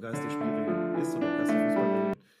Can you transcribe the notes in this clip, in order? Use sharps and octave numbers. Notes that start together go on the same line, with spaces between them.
D3
A3
F3
E3
D4
A3
G3